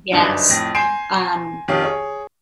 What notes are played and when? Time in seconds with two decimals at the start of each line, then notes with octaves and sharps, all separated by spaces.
0.12 G1 F#2 D4 D#4
0.49 F2 A2 A#6
0.75 G#5 C6 G6 C7 D7 E7
1.68 F2 D#3 C#4 G4 F5
1.84 G#4 C#5